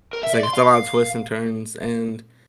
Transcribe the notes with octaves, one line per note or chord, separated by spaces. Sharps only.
A#4
E5
D5
C6
F5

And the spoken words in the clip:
it's like it's a lot of twists and turns, and